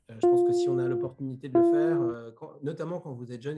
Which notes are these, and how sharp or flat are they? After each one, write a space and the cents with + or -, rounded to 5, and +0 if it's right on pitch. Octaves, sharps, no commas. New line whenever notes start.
F4 +10
F4 -40